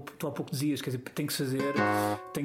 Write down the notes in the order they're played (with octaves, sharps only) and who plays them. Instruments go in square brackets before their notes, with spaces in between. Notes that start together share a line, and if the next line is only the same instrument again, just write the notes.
[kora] C5
[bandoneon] G#2 [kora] F#4 C5 C#5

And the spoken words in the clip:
tu há pouco dizias, quer dizer, tem que se fazer, tem